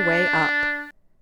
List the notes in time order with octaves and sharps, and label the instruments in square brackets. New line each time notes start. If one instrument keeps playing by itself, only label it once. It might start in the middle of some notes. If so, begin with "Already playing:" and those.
Already playing: [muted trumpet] D4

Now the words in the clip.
way up.